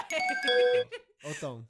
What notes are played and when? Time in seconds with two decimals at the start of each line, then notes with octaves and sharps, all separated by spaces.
0.10 C#7
0.20 F#5
0.29 G6
0.43 G#6
0.48 B4 G6